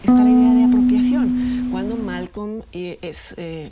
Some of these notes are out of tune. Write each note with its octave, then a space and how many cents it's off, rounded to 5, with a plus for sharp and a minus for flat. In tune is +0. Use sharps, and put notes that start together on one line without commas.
B3 +15